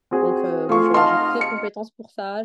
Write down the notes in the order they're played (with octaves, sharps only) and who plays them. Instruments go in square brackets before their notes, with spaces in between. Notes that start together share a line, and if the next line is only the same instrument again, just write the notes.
[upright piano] C4 F#4 G#4
[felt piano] A3 C#6 [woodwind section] F4 F5
[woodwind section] D#4 D#5 F6 [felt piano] F5 A5 C6
[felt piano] C#7